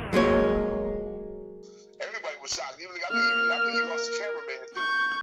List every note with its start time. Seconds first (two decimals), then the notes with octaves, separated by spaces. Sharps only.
0.13 F#3 G#3 A#3 C#5
3.11 A#3 F6
3.75 A#4
4.74 C#6 G6